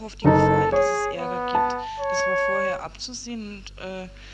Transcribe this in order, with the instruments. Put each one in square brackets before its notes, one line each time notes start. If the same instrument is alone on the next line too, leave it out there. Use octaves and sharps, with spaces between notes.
[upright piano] F#1 D#4 [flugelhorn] A4
[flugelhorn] G#4 [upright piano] C#5
[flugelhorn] B3
[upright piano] A5
[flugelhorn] C#5